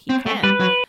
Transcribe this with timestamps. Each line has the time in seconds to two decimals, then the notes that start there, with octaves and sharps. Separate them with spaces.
0.09 C4
0.26 A3
0.43 G3 B4
0.60 F#3